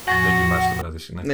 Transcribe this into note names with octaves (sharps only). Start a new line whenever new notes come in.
E2 A2 F3 F#4 F#5 A#6